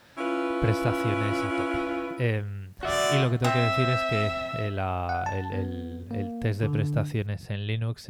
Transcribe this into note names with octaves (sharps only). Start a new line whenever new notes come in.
C#4 E4 F4 B4
F#4 D5 E5
C4 E5
F#5
A5
B3
A#3
D3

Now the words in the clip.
prestaciones a tope. Em, y lo que tengo que decir es que eh, el, test de prestaciones en Linux